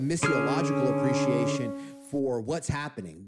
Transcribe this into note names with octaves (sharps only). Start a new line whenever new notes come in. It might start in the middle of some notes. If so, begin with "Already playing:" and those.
D3 C#4 G#4 F6